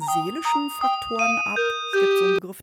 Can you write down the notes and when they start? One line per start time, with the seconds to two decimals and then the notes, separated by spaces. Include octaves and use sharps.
0.01 A#5
0.07 G5 D#6
0.45 A#5 D#6
0.81 G5 D#6
1.19 F5 D#7
1.56 A#4 G6
1.93 G4 G6